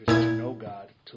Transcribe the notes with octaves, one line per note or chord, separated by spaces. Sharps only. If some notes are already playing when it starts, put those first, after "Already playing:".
A#2 E4 G#6